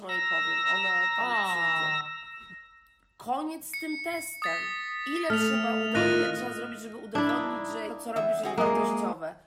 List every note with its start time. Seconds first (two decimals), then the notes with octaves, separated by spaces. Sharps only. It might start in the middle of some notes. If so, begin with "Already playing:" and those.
0.09 A#5 E6 A#6
3.74 C#7
4.42 D#6 A6 B6
5.30 A3 F6 F7
5.95 D#3 F4 F#6 A#6 D#7
7.15 D4 E4
7.29 D#4
8.16 E2 E5
8.43 C4 F#4 G#4
8.58 G#3 A#3 G#4 D#5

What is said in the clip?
mojej powiem, ona tam przyjdzie. O, Koniec z tym testem. Ile trzeba, udo- ile trzeba zrobić, żeby udowodnić, że to, co robisz, jest wartościowe?